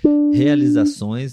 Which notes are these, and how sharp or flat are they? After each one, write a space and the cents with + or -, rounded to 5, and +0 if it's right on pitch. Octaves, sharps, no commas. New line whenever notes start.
D4 +0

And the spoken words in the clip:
realizações